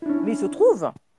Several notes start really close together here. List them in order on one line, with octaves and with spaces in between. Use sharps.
E4 D4 C#4